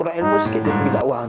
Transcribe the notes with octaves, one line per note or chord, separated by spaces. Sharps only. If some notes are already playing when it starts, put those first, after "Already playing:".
G#2 D#4
A2
G2
G#2